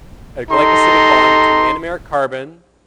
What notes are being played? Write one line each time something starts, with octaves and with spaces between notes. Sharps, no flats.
D#4 G4 A4 A#5 C6